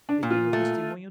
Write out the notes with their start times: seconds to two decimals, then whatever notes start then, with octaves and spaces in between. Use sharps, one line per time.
0.09 D4
0.23 A#2
0.30 F4
0.53 A3